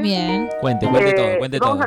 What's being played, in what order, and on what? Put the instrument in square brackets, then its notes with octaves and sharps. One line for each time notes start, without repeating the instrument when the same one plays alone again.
[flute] D#4 [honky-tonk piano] F#4
[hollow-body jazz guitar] A#4
[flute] D#5
F#5
[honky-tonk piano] C#3 B3 D#4 [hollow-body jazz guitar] C4 [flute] A5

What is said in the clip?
Bien. Cuente, cuente Eh, todo, cuente vamos todo.